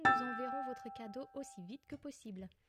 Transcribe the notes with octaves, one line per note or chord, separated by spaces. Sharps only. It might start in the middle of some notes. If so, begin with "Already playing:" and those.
G5 E6 A6